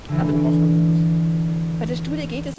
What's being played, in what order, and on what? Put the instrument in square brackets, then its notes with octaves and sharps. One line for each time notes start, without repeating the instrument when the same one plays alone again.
[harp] D3 E3